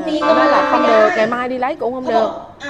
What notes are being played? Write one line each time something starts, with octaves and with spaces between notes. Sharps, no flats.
D4 C5 D6 E6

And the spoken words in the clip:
À, nói là không được ngày mai đi lấy cũng không được.